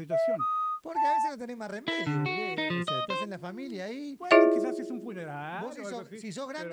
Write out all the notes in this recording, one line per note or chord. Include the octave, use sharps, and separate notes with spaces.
E5
D#6
A5
E4
D3
F#4
D#4
F3
D#5
C5
E4 F4 G#4 C#5 D#5 E5